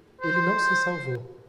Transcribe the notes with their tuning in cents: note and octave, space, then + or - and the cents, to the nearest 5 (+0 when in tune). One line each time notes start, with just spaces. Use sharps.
C5 +0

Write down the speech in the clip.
ele não se salvou?